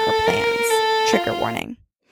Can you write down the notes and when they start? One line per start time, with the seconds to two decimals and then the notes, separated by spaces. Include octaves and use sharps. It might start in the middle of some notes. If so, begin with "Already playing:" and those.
Already playing: A4
0.26 A#4
0.70 A4
1.13 F4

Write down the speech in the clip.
her plans. Trigger warning.